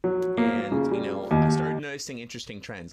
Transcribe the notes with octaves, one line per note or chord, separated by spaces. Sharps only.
F#3
A#3
C#3
G3
D#2